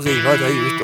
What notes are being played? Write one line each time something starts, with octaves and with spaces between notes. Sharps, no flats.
E3